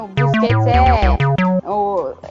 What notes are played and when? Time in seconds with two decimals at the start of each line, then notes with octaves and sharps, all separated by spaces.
0.17 C#3
0.34 A3
0.50 A2
0.74 D#2
0.86 D#2
1.02 C2
1.20 C#3
1.38 F#3